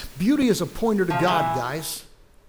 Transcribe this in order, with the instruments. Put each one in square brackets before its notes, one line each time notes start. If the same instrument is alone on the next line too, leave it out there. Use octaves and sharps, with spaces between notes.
[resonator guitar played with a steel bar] F3
G#3
E3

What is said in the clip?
beauty is a pointer to God, guys.